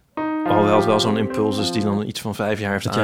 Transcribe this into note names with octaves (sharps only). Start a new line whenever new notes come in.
D#4
F3
G4
C4
C4
F3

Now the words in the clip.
Alhoewel het wel zo'n impuls is die dan iets van vijf jaar heeft Dat jij